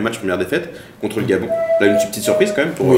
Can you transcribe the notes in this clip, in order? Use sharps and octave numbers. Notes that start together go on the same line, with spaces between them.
E5
D#5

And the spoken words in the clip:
match, première défaite contre le Gabon. Là une petite surprise quand même pour, Oui.